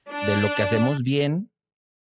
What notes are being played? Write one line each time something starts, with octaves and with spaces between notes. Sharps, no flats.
D4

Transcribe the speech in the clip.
de lo que hacemos bien,